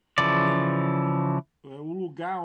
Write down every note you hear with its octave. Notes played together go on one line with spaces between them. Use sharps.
C#3 E3 F3 D5